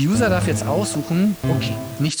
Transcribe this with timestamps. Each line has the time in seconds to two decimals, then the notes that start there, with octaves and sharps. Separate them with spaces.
0.15 A2
0.27 F#2
0.38 G#2
0.50 A2
1.44 C3
1.55 A2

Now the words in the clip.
User darf jetzt aussuchen, okay, nicht